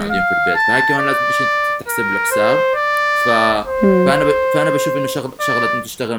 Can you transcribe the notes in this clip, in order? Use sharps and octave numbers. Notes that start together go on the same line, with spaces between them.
F5
A5
D5
A#4
C5
D5
C5
D5